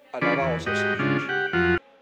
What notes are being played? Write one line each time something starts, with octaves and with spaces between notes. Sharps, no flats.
D3 F3 C#4 G#4 B4 D5
E2
G#2 F#4 G4 D#5
C#3 G#3 D4 F4
G4 F#5
F2 F3 F#3 F4 F#5